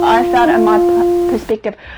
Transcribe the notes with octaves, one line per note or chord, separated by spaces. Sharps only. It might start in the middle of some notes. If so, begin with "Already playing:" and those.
Already playing: F4
D#4
F4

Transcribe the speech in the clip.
I felt in my perspective,